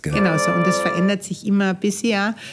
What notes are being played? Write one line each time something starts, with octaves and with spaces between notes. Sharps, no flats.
F2 F3 G3 D5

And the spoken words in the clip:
Gell? Genau so und es verändert sich immer bisher,